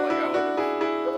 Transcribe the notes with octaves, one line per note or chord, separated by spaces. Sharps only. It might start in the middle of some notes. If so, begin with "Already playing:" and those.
Already playing: D4 F#4
E4
D4 F#4
E4 G#4
E4 G#4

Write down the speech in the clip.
Like I would have